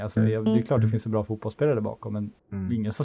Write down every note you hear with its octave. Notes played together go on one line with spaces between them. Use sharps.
A2
A3
A2